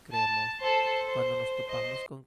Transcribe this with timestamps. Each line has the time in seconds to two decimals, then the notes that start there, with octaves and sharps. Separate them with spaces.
0.12 A5
0.60 A4 C5
1.06 C5
1.67 C5 D#5